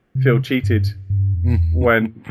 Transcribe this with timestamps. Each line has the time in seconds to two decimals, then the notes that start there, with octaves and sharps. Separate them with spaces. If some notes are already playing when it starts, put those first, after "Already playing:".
0.15 C3
0.63 G2
1.10 G2
1.34 F2
1.57 E2